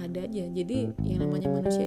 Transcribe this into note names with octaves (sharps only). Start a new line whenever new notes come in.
A2
G#1
D3
C#3
G3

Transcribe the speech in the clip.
ada aja. Jadi yang namanya manusia